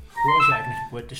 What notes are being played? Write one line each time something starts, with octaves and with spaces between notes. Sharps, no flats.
A#5
C6
E6
A5